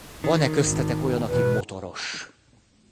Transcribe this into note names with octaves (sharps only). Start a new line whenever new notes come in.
D#3
G#1
E2 B2 B4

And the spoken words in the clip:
van-e köztetek olyan, aki motoros?